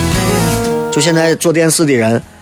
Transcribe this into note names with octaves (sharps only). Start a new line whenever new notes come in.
G4
G#4
A#3 A#4
D#3
D#3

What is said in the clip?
就现在做电视的人